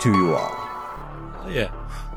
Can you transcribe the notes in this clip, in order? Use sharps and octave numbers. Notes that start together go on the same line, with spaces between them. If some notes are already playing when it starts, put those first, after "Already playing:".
Already playing: F#4 C#5
C#6
B5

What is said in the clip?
to you all. Oh, yeah.